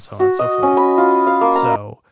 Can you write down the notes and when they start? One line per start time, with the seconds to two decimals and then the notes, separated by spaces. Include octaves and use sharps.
0.20 F#4
0.39 D#5
0.63 C#4
0.77 B5
0.98 F4
1.27 F5
1.41 A#3
1.55 A#5